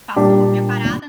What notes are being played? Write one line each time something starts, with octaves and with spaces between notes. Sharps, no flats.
A#2 G3 D4 G4